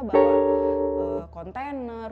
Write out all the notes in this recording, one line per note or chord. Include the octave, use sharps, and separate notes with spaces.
D4 G4 A4 A#4 C#5 A#5